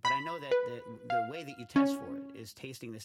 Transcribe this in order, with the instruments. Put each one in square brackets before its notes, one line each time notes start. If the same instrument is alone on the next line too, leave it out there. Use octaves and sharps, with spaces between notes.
[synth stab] B5
B4
F5
C#4